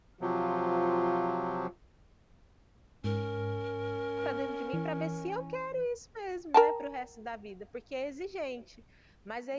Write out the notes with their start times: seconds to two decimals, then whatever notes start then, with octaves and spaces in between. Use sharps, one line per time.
0.21 C3 F3 F#3 F4
3.04 G#2 C#4 A#4
4.73 E3
6.54 A#4 G5 A5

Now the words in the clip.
Para dentro de mim para ver se eu quero isso mesmo, né, para o resto da vida, porque é exigente, mas é uhum.